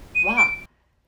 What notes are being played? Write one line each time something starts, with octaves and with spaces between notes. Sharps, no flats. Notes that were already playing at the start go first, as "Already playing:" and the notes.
D#7
D7